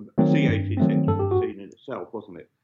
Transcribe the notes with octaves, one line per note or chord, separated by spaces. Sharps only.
D#3 F#3 A3 C4
G2
D#3 F#3 A3 C4
G2 A4
G4
F#4